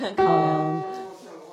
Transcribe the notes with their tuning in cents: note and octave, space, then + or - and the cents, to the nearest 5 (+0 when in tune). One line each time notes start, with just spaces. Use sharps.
F#4 +45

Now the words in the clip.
考量，嗯，